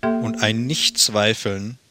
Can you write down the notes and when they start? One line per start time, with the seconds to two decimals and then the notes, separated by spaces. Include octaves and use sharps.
0.03 A#3 G4 A4 E5 G5 C6